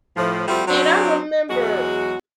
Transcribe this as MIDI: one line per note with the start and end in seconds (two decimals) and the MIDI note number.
0.17 0.43 45
0.17 0.43 53
0.48 0.64 53
0.48 0.64 55
0.48 0.64 57
0.48 0.64 60
0.48 0.64 65
0.48 0.64 66
0.68 1.19 54
0.68 1.19 60
0.68 1.19 62
1.50 2.16 40
1.50 2.16 54
1.50 2.16 56
1.50 2.16 66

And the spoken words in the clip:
And I remember